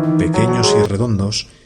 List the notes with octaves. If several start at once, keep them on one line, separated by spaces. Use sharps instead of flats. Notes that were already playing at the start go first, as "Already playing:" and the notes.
Already playing: D#3 E3
F#3
F#3
G#3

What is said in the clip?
pequeños y redondos,